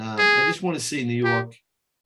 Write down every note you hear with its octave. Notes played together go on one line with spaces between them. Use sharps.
G#4
G4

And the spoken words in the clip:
um, I just want to see New York